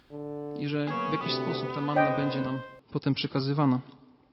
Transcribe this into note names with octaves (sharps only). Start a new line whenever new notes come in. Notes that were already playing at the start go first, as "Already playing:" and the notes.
D3
F#3 A#3 B3 G#4 C#5
D2 C3 B3
B2 D3 C#4 C5 D#5 G5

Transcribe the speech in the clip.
i że w jakiś sposób ta manna będzie nam potem przekazywana.